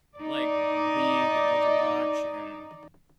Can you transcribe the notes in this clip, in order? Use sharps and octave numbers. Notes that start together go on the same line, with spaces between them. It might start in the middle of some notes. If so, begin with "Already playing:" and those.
D#4 D5